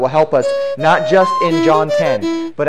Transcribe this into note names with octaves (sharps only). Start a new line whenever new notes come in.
C#5
D#5
C6
E4
G#4
D5
C5
E4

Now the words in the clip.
will help us, not just in John 10, but